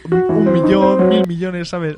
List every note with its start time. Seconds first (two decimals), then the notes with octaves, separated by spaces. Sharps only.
0.12 F#4
0.29 E3
0.46 C4
0.63 D#4
0.81 C4
0.99 F#3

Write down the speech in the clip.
un millón, mil millones, ¿sabes?